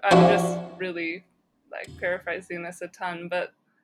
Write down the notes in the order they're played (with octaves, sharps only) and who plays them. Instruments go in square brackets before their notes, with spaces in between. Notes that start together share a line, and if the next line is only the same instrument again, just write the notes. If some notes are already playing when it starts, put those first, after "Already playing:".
[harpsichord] F3 D4 E4 F#4